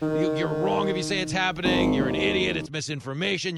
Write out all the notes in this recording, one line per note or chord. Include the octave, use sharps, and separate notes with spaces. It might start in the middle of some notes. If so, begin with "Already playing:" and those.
D#3
G#1
D#2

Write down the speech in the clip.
You're wrong if you say it's happening. You're an idiot. It's misinformation.